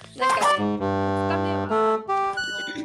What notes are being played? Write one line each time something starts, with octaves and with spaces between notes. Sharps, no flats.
C5
D5
G#2
G2
A3
G4
F#6